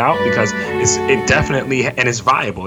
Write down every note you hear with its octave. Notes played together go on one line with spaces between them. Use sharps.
G2 F#3 A3 B4 D5
F#2 D3 A3 F#4 A4
F#2 D3 F#3 A3